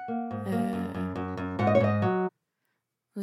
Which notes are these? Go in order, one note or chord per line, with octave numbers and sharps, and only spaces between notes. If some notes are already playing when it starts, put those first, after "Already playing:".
Already playing: F#5
A#3
G#2
A#3
F#2
F#2
F#2
F#2
G#2 F#5
D#5
C#5
G#2 D#5
F#3